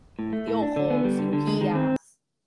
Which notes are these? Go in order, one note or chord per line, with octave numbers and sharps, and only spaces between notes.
A2
A3
A2
D4
D3
B3
G3
D3
D3
G#3
D#3
C4